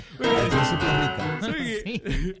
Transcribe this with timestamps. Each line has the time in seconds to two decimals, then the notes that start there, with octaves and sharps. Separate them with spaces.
0.24 A#2 E4 A#4 D#5
0.38 D#5
0.51 G#3 A3 C4 D4 G#4 A#4
0.80 C#3 F#3 G#3 A3
1.19 B2 D#3 B3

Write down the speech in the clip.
Voy a Al eso. principio es rica. ¿Sabe que Sí.